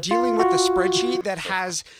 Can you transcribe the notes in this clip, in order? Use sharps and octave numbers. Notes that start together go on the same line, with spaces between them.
F4
F#4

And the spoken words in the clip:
dealing with a spreadsheet that has